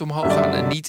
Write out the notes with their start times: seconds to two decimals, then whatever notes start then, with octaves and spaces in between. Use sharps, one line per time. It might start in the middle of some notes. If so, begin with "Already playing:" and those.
0.22 F#1 F#2 D3 G3 E5
0.30 D5
0.37 E5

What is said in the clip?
omhoog gaan... en niet